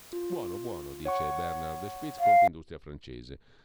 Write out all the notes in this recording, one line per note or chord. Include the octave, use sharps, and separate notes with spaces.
F4
C#5 F#5 C#6
F5